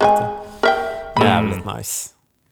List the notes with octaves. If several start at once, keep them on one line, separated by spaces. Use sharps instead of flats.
G#3 B4 G#5
A#4 E5 G5
A4 B5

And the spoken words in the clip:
Vet du. Jävligt nice.